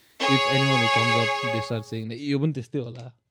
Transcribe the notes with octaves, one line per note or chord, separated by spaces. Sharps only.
G#4 C#5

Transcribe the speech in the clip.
if any one who comes up they start saying यो पनि त्यस्तै होला।